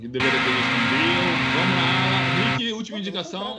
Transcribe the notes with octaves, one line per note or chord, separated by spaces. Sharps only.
C3 A#3